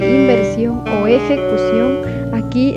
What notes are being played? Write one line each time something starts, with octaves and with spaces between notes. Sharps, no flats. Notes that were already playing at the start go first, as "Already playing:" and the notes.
Already playing: G3
A3
G3
G#3
F#3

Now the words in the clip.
inversión o ejecución, aquí